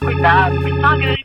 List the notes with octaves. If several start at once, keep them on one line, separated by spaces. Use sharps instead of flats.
F2 C#3 G#4 A5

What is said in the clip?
cuidado. Mas isso é uma grande